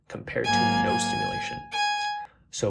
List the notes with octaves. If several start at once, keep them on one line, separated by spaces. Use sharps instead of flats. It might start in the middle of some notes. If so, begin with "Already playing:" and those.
G#2 F#3 A#3 G#5
G#5
G#5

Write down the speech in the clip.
compared to no stimulation. So